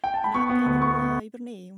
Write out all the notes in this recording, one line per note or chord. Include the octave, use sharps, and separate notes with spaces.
G5
A5
B5
B3 C#6
B3
D2
B3 C#6